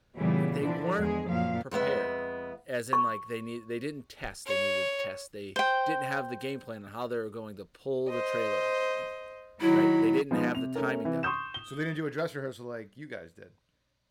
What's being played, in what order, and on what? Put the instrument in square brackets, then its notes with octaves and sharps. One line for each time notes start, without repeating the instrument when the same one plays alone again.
[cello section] A#2 C#3 E3 G3 B3
D3 E3 F3 D4
E2 G#3 G#4
F#2 A#2 F3 F5
[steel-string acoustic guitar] F2 G#3 B3 E5
[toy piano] C#6
[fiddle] C#5
[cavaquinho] C5 G5
[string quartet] C5 D#5
[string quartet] D#3 F#3 B5 [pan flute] E4
[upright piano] F3 G#3 B3 D#4
C3 F7
A3 C#4 A#4
C3 E3
C6 C#6 D#6 G6 E7
G7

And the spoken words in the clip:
they weren't prepared as in like they need they didn't test they needed to test they didn't have the game plan on how they were going to pull the trailer out right? They didn't have the timing down, So they didn't do a dress rehearsal like you guys did.